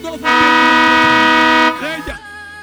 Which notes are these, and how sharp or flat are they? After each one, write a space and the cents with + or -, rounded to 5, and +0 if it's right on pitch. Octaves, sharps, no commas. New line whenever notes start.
B3 +0 D#4 +40